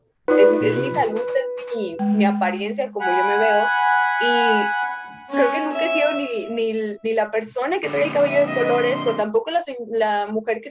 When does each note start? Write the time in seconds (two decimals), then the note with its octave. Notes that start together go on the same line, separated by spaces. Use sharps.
0.28 D#4 F4 B4 D5
1.99 G#3
3.00 F#5 G#5 B5
5.30 C#4
5.72 E5
7.85 A#2 D3
8.28 E5
8.47 D#5
8.70 C6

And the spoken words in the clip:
es, es mi salud, es mi, mi, apariencia, como yo me veo. Y creo que nunca he sido ni, ni, ni, la persona que trae el cabello de colores, pero tampoco la, la mujer que